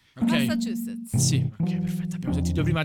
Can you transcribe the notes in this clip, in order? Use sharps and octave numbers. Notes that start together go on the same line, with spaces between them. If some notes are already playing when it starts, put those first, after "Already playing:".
F#3 G#3 A#3
G#2 C3 E3
E3 F#3
E2 F3 C4 D4
D1 A#1 A2 D3